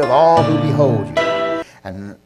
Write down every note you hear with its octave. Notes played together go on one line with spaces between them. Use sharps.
F4
A#2 D3 D5
E4 G4 B4 E5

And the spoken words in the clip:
of all who behold you. and,